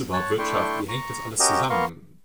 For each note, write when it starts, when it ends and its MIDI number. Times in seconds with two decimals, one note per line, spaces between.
0.13 0.32 73
0.13 0.32 81
0.13 0.32 90
0.39 0.80 57
0.39 0.80 62
0.39 0.80 64
0.39 0.80 79
0.39 0.80 84
0.39 0.80 85
0.89 1.28 82
0.89 1.28 85
1.40 1.62 61
1.40 1.62 66
1.40 1.62 67
1.40 1.62 70
1.40 1.62 75
1.70 1.85 58
1.70 1.85 59
1.70 1.85 77
1.70 1.85 82
1.70 1.85 84
1.70 1.85 85